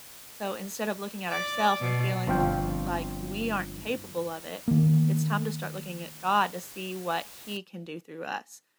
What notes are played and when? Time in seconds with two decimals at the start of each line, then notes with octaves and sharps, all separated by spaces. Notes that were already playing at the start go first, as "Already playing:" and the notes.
1.29 D5
1.81 B2
2.27 G1 F3 C4 F5 G5
4.68 D#3 A#3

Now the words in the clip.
So instead of looking at ourselves and feeling like we aren't capable of it, it's time to start looking at God to see what He can do through us